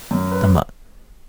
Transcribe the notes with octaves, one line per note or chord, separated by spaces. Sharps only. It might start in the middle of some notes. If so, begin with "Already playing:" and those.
F#2
B4